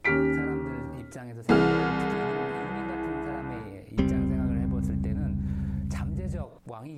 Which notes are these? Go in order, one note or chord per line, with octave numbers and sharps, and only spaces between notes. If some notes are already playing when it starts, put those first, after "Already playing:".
D#2 C#4 G4 F6 B6 D7
C2 E3 G#4 F6
F1 C#2 G3 C4